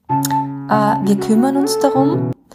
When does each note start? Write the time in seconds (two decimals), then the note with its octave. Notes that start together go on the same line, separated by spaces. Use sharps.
0.09 C#3 A5
0.30 A5
0.71 C#3 F#5
0.87 A5
1.03 F#4
1.17 F#4
1.34 F#4
1.53 F#4
1.64 A4
1.95 C#3
2.11 B2 E3